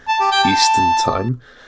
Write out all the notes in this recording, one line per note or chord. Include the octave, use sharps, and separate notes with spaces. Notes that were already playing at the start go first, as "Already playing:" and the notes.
A5
G4
G5
A5